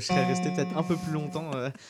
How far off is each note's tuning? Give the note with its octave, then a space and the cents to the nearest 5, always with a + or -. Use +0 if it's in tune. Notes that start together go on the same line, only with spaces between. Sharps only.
F#3 -40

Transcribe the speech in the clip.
je serais resté peut-être un peu plus longtemps euh,